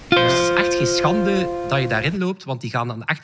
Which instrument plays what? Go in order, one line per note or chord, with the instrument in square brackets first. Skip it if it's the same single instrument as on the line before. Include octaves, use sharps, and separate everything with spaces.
[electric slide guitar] F4 C5